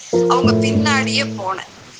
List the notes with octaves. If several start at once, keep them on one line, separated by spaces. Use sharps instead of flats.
F3 A#4
A2
A2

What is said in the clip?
அவங்க பின்னாடியே போனேன்.